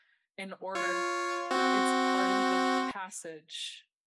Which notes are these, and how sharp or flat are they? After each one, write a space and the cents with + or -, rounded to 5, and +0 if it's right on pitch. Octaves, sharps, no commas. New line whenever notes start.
F4 +0 C#5 +0
C4 +0 F#4 +0